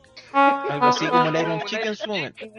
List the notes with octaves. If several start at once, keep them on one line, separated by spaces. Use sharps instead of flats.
C#4
B3
B3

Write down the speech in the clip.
Algo así como el Iron Chicken en su momento.